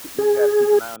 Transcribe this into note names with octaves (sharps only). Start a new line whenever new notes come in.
G#4